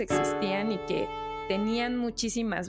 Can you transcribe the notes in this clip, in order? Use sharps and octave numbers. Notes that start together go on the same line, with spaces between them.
D3 F#4 G#4 A4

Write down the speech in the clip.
existían y que tenían muchísimas